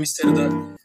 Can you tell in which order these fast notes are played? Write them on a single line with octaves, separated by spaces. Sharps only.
G2 E3 A#3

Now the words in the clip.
Mistério da,